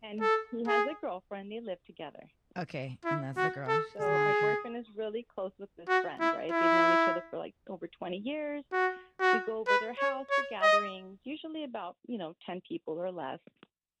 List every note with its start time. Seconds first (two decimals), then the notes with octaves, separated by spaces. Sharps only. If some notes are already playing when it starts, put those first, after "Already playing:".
0.21 A4
0.68 G#4
3.05 E4
3.37 F#4
3.68 A4
4.00 G#4
5.89 F#4
6.20 E4
6.52 E4
8.72 F#4
9.20 F#4
9.68 B4
9.99 C#5
10.31 C#5
10.62 D#5